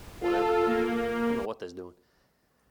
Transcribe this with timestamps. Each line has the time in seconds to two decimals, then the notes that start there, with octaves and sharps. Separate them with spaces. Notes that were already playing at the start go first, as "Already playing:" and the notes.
0.21 F4 A4
0.67 A#3